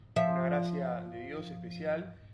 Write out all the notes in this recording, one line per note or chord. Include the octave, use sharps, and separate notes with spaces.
F3 E5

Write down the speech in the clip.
una gracia de Dios especial